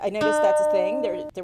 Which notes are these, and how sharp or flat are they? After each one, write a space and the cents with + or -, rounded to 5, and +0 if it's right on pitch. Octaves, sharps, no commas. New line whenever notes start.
D#4 -45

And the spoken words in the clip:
I noticed that's a thing. There there